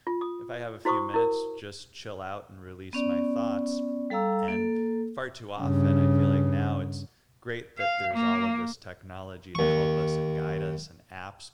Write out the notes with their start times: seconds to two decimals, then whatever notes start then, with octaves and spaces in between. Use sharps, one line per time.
0.07 F4
0.21 D#6
0.85 E4 F#4 C5 C#6 D#6
1.14 E4 A#4
2.93 B3 C#4 D5
4.10 G3 A4 F5 A#5 E6
4.48 A#3 A4
5.61 G2 C#3
7.78 F5
8.14 A#3
9.55 D#2 C#6